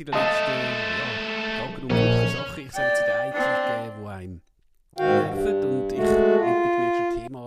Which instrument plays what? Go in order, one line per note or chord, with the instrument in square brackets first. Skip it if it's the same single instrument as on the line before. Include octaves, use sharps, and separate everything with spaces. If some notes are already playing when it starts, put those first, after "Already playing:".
[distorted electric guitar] G#3 A3 [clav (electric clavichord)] D#5 F5 A5
[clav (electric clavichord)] A#1 [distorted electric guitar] C#4
[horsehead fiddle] D5 G5
C4 D4
[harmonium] G#2 D#3 F#4 F5 G5
G2
G#3 A3 F#4
F4